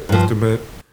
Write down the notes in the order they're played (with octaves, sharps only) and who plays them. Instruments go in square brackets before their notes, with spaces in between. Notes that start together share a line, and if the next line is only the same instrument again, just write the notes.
[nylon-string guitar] G2 F3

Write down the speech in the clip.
ertu með